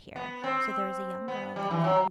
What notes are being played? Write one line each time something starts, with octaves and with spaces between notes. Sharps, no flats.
B3
C4
B3
G3
E3
F#3